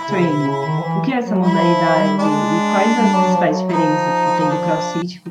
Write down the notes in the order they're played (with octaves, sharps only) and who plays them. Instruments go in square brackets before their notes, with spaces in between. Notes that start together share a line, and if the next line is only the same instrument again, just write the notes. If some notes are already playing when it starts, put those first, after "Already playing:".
Already playing: [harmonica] E4
[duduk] C#3
C#3
C3
C#3
D#3
F3
E3
F#3
[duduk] G3 [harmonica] E4
[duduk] F3
F3
G3
[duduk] G#3 [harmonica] D4
[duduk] G3
F#3
F3
F#3
[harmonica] E4
[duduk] F3 [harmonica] D#4
[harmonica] D#4
D4